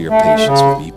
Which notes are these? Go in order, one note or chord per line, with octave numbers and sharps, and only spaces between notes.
A3
A3
A3
C#3